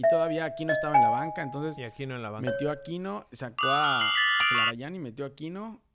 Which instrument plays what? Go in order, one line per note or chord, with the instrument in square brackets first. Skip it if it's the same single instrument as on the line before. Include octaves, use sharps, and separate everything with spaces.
[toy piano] E5
D#5
G#5
C#5
[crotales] D6 D#6 F#6
F6
C7 F#7
A6 B6
D6 D#6 D7
C#6 F7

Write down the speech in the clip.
Y todavía Aquino estaba en la banca, entonces... Y Aquino en la banca. Metió a Aquino, sacó a, a Celarayán y metió a Aquino.